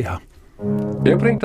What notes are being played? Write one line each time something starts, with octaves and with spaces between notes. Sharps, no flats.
G#2 C#3
C#2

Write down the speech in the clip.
er? Er bringt